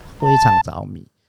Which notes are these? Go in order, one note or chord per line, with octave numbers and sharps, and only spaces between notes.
A5